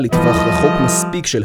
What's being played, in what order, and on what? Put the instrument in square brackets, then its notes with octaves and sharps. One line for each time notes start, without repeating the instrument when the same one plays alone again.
[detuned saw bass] E3 [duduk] F3 [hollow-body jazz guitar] G3 B3 [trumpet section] A3 A4 D#5